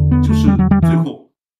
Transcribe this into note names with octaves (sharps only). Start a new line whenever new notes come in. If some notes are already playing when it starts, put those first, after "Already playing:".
Already playing: E2 D3
B3
A3
G3
F#3
G3
E3